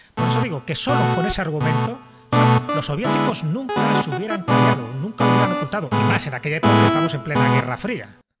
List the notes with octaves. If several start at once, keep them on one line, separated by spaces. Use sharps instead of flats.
B2 A3
B2 A3 F#4
B2 A3
B2 A3 D4
D4
D3 G#3 B3 E4
G#4
D3 G#3 B3 F#4
F#4
F#4
E4
B2 G#3 B3 D4
B2 G#3 B3 D4
A2 G#3 B3
A2 G#3 B3 E4
B2 G#3 B3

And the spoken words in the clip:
Por eso digo que solo con ese argumento, o sea, los soviéticos nunca se hubieran callado, nunca lo hubieran ocultado, y más en aquella época que estamos en plena Guerra Fría.